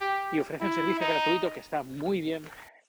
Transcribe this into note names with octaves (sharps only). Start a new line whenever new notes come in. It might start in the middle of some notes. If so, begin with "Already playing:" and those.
Already playing: G4
E4
D#4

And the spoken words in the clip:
y ofrece un servicio gratuito que está muy bien,